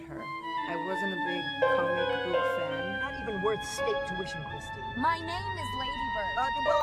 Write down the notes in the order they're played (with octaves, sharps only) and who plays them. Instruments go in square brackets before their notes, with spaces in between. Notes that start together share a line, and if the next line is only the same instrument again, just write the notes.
[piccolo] C6
B5
A5
A#5
A5
A5
G#5
[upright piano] C5 [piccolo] G5
[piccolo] G#5
[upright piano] B4
[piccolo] F#5
[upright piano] C5 [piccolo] F5
[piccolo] G5
G#5
[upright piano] C#5
[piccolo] A5
A#5
B5
A#5
[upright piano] D5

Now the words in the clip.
her. I wasn't a big comic book fan. Not even worth state tuition, Christine. My name is Ladybird. Uh, well,